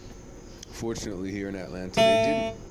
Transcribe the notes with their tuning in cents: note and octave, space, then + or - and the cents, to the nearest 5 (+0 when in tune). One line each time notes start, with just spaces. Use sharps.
A3 +30